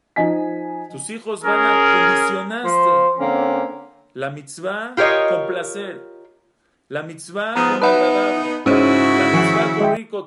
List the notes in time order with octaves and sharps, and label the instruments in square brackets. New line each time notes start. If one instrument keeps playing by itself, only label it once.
[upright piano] F3 D#4 D#5 G#5 B6
[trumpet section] C#4 G#4 A#4
[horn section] F3 C6
D3 A#3 C4 C#4 A#4
[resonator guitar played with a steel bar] F4 G4 A#4 C#5 D#5
[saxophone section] G#2 F3 B3 [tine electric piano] A#5 D#6
[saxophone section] B3 D#4 [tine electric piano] B4 E5 F#5 [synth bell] A5 B5
[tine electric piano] G#2 G#3 [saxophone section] C#3 E4 F#4 [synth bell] C#4 C5 C#5
[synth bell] D#3 F3 C#7
[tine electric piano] G#3 E5 G5